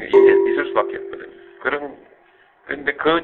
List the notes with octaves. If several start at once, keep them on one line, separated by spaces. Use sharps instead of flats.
F4 G4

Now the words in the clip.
게 있을, 있을 수밖에 없거든요. 그런, 그런데 그